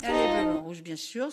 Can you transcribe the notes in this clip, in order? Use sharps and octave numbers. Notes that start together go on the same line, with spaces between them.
D#4 G4 A4 C5 D#5
F4
D#4